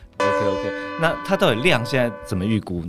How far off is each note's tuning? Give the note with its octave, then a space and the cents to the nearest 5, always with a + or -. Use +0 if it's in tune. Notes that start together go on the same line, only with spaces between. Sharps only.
D4 +0 B4 +25 D5 -30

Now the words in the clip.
，OK OK。那它到底量现在怎么预估？